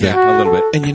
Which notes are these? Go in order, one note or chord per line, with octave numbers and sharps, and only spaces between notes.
F#4
A4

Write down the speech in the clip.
Yeah, a little bit. And you